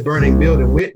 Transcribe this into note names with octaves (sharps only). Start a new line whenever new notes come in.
C2